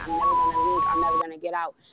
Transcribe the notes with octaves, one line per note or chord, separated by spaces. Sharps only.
G#5
C#6
B5
B5
C#6